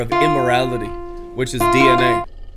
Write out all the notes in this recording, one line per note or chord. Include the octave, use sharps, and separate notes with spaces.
F4
F4
F4
F4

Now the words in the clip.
of immorality, which is DNA.